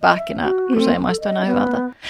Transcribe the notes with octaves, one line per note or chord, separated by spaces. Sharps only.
D#5
E5
F#4
C4
A4
D#5
B3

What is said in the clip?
pähkinä, kun se Mm. ei maistu enää hyvältä.